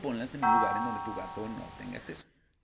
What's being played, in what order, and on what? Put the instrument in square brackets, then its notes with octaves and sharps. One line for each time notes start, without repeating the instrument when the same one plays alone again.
[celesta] F#5 G5 A#5 C#6 E6 G6